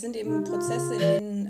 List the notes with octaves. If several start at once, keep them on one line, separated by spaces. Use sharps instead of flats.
C3 D#4
F4
C#3
E3 D5